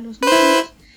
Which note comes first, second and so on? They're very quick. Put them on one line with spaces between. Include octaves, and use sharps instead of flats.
B4 C5 E4